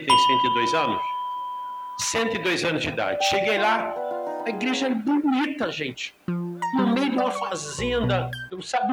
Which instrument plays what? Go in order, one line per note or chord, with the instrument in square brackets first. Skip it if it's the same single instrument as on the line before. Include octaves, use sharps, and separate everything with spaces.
[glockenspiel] B5 G7
[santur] D5
G5
D5
F4
E5
B3
F4
D#4
B5
G#4
C#5
[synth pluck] F3
A#5
G3
D5
C#6
B1
B2
G6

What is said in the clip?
tem 102 anos? 102 anos de idade. Cheguei lá, a igreja era bonita, gente. No meio de uma fazenda, sabe,